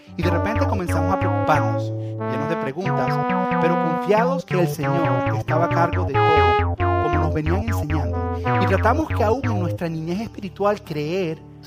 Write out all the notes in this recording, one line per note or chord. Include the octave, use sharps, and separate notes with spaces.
F#2 D4
F#2
F#2 C#4
G#2
A2
A3
C#3 B3
D3
F#3
F3
F3
D3
C#3 C#4
B2
A2
B2 D4
B2
F#2
A2 G#4
F2
F2
F#2 F4
F2
F2
F#2
F2
B3
B2 B3
A2
G#2
F#2
F2
F#2
G#2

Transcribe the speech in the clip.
y de repente comenzamos a preocuparnos, llenos de preguntas, pero confiados que el Señor estaba a cargo de todo, como nos venían enseñando. Y tratamos que aún en nuestra niñez espiritual creer